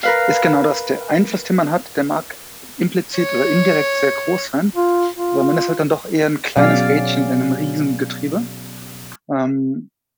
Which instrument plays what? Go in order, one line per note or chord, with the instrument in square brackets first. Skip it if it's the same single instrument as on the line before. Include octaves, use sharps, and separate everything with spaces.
[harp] A#4 B4 F5
[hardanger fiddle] C#5
[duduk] F4
F4
[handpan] B2 F#3 C#4 G#4 D5 F5